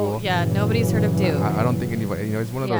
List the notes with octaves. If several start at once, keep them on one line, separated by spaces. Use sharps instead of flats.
G2 A#2 C#3 E3 F#3